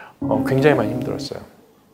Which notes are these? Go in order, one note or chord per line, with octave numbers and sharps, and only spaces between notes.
C#2 C#4
C4
C#3 C#4
C#4
C#3 D#4
C#3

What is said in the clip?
어, 굉장히 많이 힘들었어요.